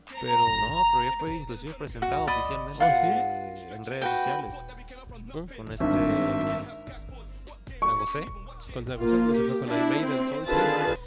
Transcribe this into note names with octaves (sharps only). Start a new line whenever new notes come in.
A#5
F#4
D5 D#5 B5 D#6
F4 F#5
F#4 B4 G5
G#1 G2 C4 D4 D#4 E5
C#6
A#3 F4
G4
D4 E4
C4
D3 D#3 F4 G#4 B4 A5